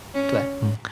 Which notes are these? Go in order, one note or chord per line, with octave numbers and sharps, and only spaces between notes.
C#4